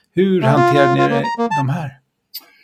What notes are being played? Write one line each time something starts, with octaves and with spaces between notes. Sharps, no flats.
A3
F4
F4
F4
A#3
A#5
A#3
A5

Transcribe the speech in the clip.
Hur hanterade ni de här?